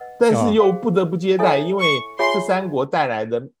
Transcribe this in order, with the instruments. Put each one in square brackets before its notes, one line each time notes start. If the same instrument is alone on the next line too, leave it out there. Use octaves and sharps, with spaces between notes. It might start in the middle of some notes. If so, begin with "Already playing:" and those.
Already playing: [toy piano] B4 D#5 F#5
G#4 C5 F5
E4 A4 C#5 E5 G#5
[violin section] C#6
[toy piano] F4 G#4 C#5 E5 G#5 [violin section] C6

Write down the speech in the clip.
但是又不得不接待，因为这三国带来的